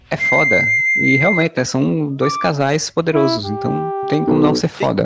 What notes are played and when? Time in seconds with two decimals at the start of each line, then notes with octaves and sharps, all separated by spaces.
0.20 C7
2.22 D6
3.14 E4
3.45 G4
4.27 B1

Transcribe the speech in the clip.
é foda. E realmente, né, são dois casais poderosos, então não tem como não ser foda.